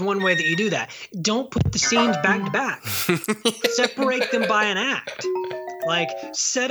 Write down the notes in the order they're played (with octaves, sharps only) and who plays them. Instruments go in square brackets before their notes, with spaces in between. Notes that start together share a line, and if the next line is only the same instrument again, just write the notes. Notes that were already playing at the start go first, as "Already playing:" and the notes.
[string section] A#6
[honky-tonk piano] D#6 F#6 G6 A6 C7 C#7
D#5 E5 A#5 C#6 D6 E6
D5 F#5
G3 B5
C6
[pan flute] A#4
A3
B4
C5
[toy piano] F#4
A#5
D#5
F5
E5
G5
C#5
D#4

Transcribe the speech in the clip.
one way that you do that. Don't put the scenes back to back. Separate them by an act. Like set